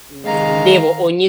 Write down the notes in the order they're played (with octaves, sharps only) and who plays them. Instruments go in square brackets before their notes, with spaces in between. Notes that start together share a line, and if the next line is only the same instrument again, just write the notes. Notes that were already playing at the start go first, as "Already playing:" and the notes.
[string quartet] D#3 F5 A#5 [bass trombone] G#3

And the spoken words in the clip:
mh, devo ogni